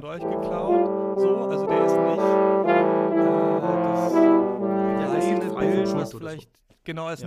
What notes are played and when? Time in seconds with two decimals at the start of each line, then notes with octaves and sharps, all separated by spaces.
0.19 A2 E3 G3 G4
0.68 A2 G3 F4
1.17 C3 G3 G4
1.66 C3 E3 G3 A4
2.15 A2 G3 G4
2.64 A2 E3 G3 F4
3.12 A2 E3 G3 E4
3.60 A2 F3
4.10 B2 G3 E4
4.58 A2 G3
5.07 A2 G3 F4
5.57 A2 G3